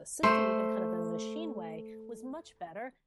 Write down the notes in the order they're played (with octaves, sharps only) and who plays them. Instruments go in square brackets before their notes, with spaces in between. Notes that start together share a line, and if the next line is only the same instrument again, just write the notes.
[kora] A3 C5